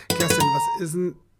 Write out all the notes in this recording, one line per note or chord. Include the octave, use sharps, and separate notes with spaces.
B4
C#5
B4
A#5